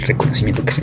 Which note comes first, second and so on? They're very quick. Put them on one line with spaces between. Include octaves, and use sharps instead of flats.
B2 D#3 F#3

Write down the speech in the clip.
reconocimiento que se